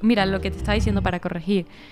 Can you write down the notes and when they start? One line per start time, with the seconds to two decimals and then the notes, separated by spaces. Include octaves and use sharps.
0.18 D#2 E4
0.59 B1
0.75 A#1 F#2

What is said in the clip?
Mira, lo que te estaba diciendo para corregir